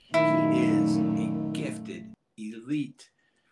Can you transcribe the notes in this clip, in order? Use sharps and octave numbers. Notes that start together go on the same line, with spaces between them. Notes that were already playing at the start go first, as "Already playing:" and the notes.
F#2 A#2 D#3 A3 E4